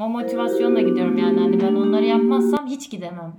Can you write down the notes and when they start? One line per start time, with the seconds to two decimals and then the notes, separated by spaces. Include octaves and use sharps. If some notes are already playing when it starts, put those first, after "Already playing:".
0.19 E4 A#4 C5
0.36 E4 F#4
0.50 E4 G4
0.63 F#4
0.69 B3
0.85 D4
1.02 A3
1.18 A3 G4
1.34 A3
1.51 A#3
1.68 D4
1.84 D4 G4
2.00 A#3
2.17 A#3
2.33 F#4